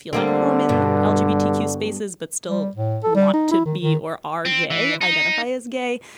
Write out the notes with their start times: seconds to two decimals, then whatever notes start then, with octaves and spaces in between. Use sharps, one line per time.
0.13 D3 G3 A#3 C4
0.69 G2 B2
2.49 G3
2.75 A2
3.04 A4
3.15 G3
3.34 D#4
3.51 E4
3.66 D#3
3.81 D#3
4.45 C4
4.71 E3
5.01 D#4